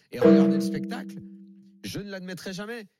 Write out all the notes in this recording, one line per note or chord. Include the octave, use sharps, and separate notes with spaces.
F#3 G3 E4 A#4 B4